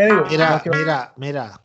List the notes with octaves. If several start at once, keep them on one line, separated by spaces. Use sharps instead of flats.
G#2 F#3 G#3
B3
C#4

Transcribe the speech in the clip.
mira, mira, mira.